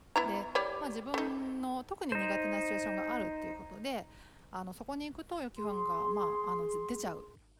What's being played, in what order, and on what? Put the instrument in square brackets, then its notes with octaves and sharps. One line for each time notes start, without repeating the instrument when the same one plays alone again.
[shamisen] B3 E4 A#5
G3 C#5 D5
A3 D#4
[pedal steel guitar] D#4 C5
[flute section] G#4 C6